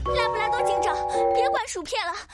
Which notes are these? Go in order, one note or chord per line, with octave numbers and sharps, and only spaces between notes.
F#4 B4 D5 C#6
A#5
G#5
F#4 B4 D5 G5
G#5
G#5
F4 A#4 C#5 G5
G5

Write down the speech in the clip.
拉布拉多警长，别管薯片了，